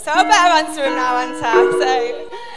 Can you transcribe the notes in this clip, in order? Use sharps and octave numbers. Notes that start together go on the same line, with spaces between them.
D#4 F5
D#4 B4 B5
F#4 A#4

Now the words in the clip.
so I better answer them now, aren't I? So,